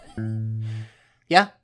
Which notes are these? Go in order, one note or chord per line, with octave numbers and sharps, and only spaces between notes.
A2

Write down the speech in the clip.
yeah.